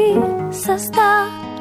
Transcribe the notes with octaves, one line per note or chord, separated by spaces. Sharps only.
F#3
A#3
F#4